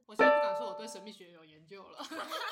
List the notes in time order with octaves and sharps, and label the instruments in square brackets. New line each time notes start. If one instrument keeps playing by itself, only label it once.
[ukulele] A4 D5